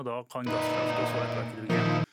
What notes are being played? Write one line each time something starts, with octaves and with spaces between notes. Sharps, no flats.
A#2 D#4 B4 E5
A#2 D#3 F3 A#3 D#4 E4 E5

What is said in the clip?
og Da kan gasskraft og så etter hvert hydrogen